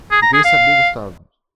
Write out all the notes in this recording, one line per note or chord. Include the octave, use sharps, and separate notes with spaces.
G#4
A#5
G#4
F5